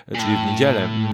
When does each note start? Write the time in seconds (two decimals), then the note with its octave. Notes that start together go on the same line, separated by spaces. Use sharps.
0.14 A#2
0.19 A2